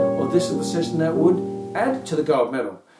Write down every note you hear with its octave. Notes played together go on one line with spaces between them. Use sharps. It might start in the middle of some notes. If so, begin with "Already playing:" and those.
Already playing: A#2 G3 C#4 G4 A#4 C#5
A#2
G3 C#4 G4 A#4
A#2
G3 C#4 G4 A#4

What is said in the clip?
Or this is the session that would add to the gold medal.